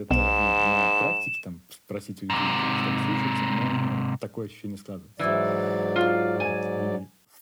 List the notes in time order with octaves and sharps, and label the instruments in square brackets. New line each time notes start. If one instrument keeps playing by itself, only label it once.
[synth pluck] B1 [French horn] G#2 [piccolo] E7
[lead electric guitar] G#2 C3
[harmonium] G#2 F#3 D5 [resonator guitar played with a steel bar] E3
[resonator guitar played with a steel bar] F4
G#5